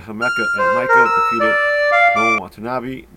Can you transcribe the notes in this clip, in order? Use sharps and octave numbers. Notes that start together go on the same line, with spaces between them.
F6
C5
A#4
E6
D5
F5
D6